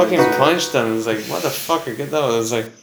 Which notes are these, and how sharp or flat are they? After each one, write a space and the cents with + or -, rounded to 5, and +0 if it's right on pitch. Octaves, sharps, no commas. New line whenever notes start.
D#4 +0 F#4 +0 B4 +0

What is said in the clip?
of fucking punched him. It's like, motherfucker, get that. It was like,